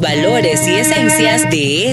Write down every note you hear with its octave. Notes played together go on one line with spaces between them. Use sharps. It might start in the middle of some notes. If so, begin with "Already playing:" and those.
D#4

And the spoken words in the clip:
valores y esencias de